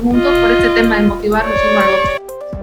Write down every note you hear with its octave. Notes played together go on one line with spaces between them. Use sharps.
F4 D#5
C#5 D5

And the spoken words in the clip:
juntos por este tema de motivarnos uno al otro.